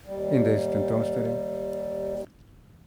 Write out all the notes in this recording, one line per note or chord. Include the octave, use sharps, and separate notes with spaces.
D#2 G3